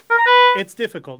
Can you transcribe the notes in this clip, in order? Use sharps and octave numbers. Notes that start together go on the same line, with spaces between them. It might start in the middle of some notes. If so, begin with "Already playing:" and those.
A#4
A#5
B4